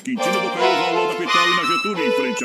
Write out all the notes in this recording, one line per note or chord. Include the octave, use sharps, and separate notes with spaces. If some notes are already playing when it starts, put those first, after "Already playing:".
A#3 C5 D5 G5
F4 A#4 B4 E5 F#5 B5
F4 A4
C6 D6 D#6 F#6 A6 A#6
E6
A4 B4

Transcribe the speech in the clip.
Quintino Bocaiúva ao lado da Pitol e na Getúlio em frente